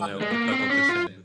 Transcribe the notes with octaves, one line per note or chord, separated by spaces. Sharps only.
G#3
A#3
C4
C#4
F4